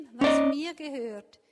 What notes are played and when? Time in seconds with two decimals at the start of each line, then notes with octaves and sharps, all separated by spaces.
0.21 C#4
0.24 D5
0.27 D#5